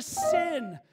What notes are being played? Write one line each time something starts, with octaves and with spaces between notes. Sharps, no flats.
G5
D#5
E5
F5